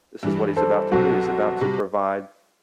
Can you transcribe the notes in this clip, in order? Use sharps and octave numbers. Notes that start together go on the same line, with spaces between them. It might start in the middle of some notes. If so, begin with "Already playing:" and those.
G2 E3 G3
A4 C5
C2 B2 F#3 C4 F#4 A4
C3 G3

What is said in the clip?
This is what he's about to do. He's about to provide